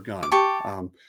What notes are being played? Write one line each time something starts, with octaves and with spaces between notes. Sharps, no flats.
D6
G4 A5 C#6